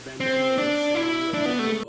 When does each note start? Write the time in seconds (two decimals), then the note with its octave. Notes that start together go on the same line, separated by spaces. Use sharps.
0.20 C4
0.58 D4
0.95 E4
1.34 D4
1.46 B3
1.59 A3